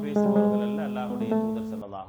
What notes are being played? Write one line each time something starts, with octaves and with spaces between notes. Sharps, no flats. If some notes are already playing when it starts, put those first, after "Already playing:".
Already playing: G#3
G#3
G3
G#3
B3
A3
A3